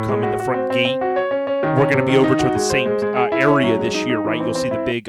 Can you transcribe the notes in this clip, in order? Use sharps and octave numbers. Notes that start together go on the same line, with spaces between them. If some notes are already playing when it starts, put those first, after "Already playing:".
Already playing: A2
G#3
F#4
F#4
C4
C4
C4
F#4
C#5
C#4
C#4
D#3
C#4
C3
D#3
D#4
F#4
G#3
C5
G#3
G#3
G#4
E4
C#4
F#3
G#3
D#4
D#4
E3
C4
C4
E4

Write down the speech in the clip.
come in the front gate we're going to be over to the same uh, area this year, right? You'll see the big